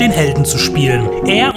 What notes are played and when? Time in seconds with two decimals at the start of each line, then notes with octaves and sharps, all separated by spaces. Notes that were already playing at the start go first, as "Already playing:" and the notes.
Already playing: D#2 D#3 F#3 F5
0.09 A#4
0.25 G#4
0.57 F2 F3 F#4
0.74 F#4
0.90 G#4
1.06 A#4
1.22 G#1 G#2 F3 F#4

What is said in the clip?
den Helden zu spielen. Er